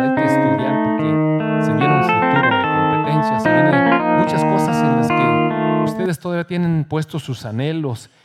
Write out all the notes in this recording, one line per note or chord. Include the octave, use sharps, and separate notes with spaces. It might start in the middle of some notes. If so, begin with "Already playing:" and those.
Already playing: C4
C#3 D#4
A3
D#3
A3
F3 F#4
A4
C4
A#4
C5
A#4
D#3 A4
A3
F3 D#4
C#4
A#3
F4
D#4
D#3
A#3
D#3 F4
A3